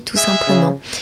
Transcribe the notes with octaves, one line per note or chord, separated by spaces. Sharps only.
G#3 G#4 E5
C#3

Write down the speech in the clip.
tout simplement.